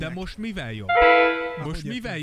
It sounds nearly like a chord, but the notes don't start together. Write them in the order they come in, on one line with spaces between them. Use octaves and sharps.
F5 A4 B4 E4